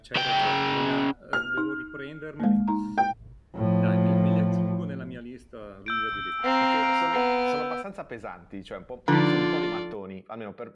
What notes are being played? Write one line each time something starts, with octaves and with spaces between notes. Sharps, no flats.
C#3 G5
F6
D#4
G#3 A#3
D#4 A#5
G5
A2 F3
E6 G6 D7
C4 F5 A#5
D7
B3
D3 F3 D#4 F4 D5